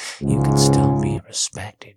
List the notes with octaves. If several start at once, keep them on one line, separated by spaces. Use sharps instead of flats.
C#2 G#2